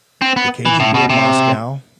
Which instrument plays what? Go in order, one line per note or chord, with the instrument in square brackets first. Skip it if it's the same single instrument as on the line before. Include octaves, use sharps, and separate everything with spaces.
[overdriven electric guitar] C4
B3
E3
A2
B2
C3